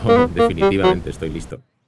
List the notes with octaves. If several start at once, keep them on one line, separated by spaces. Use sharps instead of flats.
A#3
B3
A#3
G3
F#3